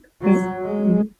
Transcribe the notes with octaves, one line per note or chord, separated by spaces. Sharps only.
F#3
G#3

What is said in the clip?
Hm? hm?